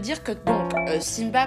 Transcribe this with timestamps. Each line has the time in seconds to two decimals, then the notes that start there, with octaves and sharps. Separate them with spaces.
0.47 F3 C#4 F5 A#5
0.74 E5 G#5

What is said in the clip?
dire que donc euh, Simba